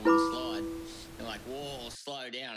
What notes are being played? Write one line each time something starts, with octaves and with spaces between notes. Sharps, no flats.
E4 B4 B5 D6